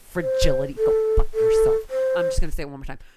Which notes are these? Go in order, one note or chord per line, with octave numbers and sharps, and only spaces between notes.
C5
A4
A4
C5